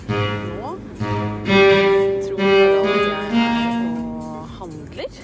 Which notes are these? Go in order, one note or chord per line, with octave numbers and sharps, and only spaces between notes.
G#2
G#2
G3
G3
G#3
A#3